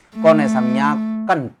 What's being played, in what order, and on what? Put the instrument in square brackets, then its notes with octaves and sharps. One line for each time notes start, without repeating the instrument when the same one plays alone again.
[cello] A3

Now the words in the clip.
ก็ในสัญญากั้น